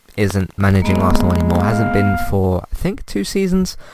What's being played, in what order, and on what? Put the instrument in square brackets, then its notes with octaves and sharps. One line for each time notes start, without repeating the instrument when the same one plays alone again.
[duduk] G#3 [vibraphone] A#3 B3
[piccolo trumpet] F5